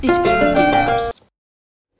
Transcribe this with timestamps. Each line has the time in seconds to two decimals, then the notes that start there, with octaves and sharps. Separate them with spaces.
0.09 F4
0.25 A3 F5
0.41 D4
0.56 D4 G5
0.72 A#2
0.88 A#3